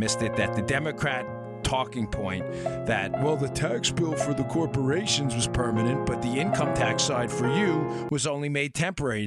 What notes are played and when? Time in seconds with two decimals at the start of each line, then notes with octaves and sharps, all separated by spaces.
0.06 A#2 C5
0.21 A#2 C#5
0.33 C5
0.41 A#2
0.59 A#2
0.76 A#2
0.93 G#3
1.10 G#3 C5
1.27 A#2
1.44 G#3
1.62 G#3
1.79 G#3
1.97 G#3
2.13 C3 C#5
2.30 C3
2.40 C#5
2.48 F3
2.65 C3 E5
2.83 F3
3.00 C3
3.14 E5
3.17 G#3 F5
3.35 C3
3.52 F3
3.70 G#3
3.87 C3
4.03 C3
4.12 C#5
4.20 G#3 E5
4.39 A#2
4.55 G#3
4.72 G#3
4.90 A#2
5.07 A#2
5.25 A#2
5.42 F3
5.59 A#2
5.76 F3 C5
5.93 G#3
6.11 A#2
6.29 G#3
6.39 F5
6.46 C3
6.53 E5
6.63 E3 C#5
6.80 G#3 C5
6.97 E3
7.14 G#3
7.31 E3 G#4
7.44 A#4
7.48 E3 G#4
7.66 C3 F4
7.84 G#3